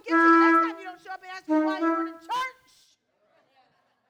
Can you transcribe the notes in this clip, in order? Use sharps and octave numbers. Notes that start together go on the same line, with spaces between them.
E4
D#4
E4